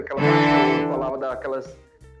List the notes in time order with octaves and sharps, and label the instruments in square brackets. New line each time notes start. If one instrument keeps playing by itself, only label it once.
[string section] D3 E3 A4